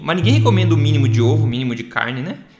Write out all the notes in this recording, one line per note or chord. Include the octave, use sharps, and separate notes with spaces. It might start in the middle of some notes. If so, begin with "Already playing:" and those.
A2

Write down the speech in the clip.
Mas ninguém recomenda o mínimo de ovo, o mínimo de carne, né?